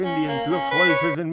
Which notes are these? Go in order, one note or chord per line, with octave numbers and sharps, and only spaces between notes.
C#4
A#3
C#4
B4
C#5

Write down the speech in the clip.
Indians looked whiter than